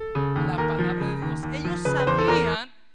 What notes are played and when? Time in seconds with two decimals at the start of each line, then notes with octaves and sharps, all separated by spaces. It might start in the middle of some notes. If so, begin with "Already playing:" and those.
Already playing: A4
0.15 C#3
0.36 D#2
0.58 D#2 A#4
0.79 F3
1.00 C#3
1.22 D#2
1.43 D#2
1.65 F3
1.85 C#3 B4
2.00 B4
2.07 E2 C5
2.18 A4
2.28 E2 A#4